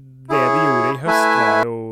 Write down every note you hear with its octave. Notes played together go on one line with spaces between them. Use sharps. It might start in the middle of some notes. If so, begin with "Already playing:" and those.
E4 G#4 C#5
A3 E4 B4 E5 G#5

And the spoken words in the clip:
det de gjorde i høst, var jo